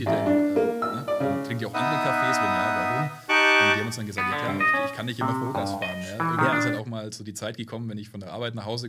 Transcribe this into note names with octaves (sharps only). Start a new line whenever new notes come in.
A1
D4
A#3
E6
D5
C#3
B3 D#4 B4 E5 D#6
D#4 G4 A5 C#6 D6 F#6
B3
D3
G2
D#5
C#4
C3
G2
D#5
E3
D#3
D4